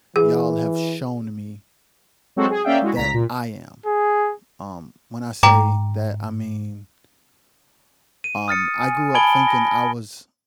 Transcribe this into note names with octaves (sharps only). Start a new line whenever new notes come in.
E3 G#4
F#3 G#3 C4 F#4 A4
G#4
A#3 C#4 D5 E5 F5 G5
G#3 E4 F#4
C#2 A#5 B6
A#2
G#4
G#2 G5 A#5 D6
D#7
D#6 F6 A6 C#7
G#5
G#5 A5 B5 G#6 D7 G7
A#6